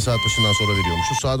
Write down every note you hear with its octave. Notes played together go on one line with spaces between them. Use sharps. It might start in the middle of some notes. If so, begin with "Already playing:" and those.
C6
A5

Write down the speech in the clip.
saat başından sonra veriyormuşuz. Saat